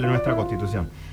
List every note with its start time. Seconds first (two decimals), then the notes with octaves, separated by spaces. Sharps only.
0.04 F4
0.15 D5
0.27 E4
0.38 F4